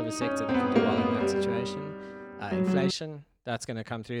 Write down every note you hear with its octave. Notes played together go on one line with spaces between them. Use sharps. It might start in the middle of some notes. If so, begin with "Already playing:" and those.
Already playing: D#4
C#4
C4
B3
A#3
B3
G3
F#3
F#3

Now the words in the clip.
of a sector that can do well in that situation. Uh, inflation that's going to come through.